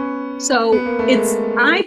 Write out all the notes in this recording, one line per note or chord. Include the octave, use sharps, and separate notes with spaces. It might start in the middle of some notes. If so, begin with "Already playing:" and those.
Already playing: B3 C#4
B3
A#3
A3
G#3 A#3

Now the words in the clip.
So it's, I